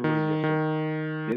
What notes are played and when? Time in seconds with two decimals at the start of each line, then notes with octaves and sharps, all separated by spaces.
0.04 D#3
0.44 D#3